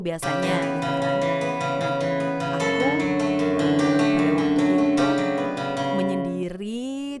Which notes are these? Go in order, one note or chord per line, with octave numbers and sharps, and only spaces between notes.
C#3 G4
E3
B3
C#3
C#3
E3
B3
C#3
C#3
E3
B3
C#3
F#2 A4
D3
F#3
A3
F#2
D3
F#3 G4
A3
F#2
D3
F#3
A3
C#3 G4
F#3
B3
C#3
C#3